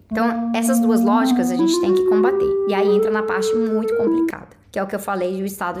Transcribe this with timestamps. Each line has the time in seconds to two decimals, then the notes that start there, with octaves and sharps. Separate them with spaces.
0.11 A3
0.19 A#3
1.13 B3
1.21 C4
1.31 B3
1.59 E4
1.74 F4
1.86 F4
1.89 F#4
2.05 F#4
2.28 G4
2.76 G4
2.88 G#4
2.99 A4
3.83 A4
3.92 A#4
4.07 E4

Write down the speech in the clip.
Então essas duas lógicas a gente tem que combater. E aí entra na parte muito complicada que é o que eu falei do estado